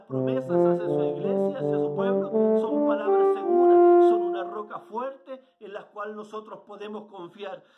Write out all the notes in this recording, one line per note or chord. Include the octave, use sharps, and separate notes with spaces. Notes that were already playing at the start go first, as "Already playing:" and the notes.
C3
F3
D3
G3
D3
G3
A3
D4
G4
F4